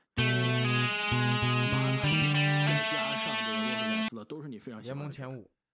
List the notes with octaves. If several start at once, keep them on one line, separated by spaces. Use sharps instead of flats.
B2 A3
G#3
B2
B2
C3
D3 G3
D#3
D3
G3
A3